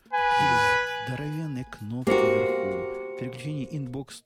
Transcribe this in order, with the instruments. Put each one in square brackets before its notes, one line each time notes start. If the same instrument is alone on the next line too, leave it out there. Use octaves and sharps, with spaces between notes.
[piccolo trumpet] B4 [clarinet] G#5
[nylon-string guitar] A#3 F#4 [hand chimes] G4 C5 C#7